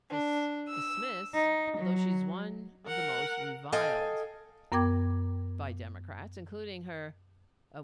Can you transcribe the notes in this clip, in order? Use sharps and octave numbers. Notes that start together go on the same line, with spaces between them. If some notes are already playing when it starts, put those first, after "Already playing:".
D4
E6
D#4
F#3
A#4 F#5
A4 D#5 F5 G5 G#5
F#2 B3 A#4 G5 D6 G#6